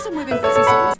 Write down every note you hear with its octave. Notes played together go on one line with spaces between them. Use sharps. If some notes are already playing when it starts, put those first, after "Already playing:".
Already playing: C#5
B4 E5
A4 C#5
A4 C#5
F#5 B5